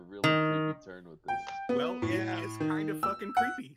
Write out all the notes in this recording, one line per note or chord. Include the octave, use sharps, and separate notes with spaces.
D#3
G5
B3
A2
D#3
E6
F#5